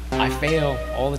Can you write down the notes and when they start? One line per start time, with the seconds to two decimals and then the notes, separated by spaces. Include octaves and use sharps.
0.12 C3
0.47 D#5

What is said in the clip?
I fail all the